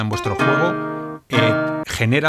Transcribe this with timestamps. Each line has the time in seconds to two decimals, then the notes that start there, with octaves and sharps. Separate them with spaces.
0.13 F4
0.25 G4
0.39 C3 D#3 A#3 D#4 G#4
1.33 C3 D#3 A#3 D#4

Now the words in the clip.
en vuestro juego. Eh, ¿Genera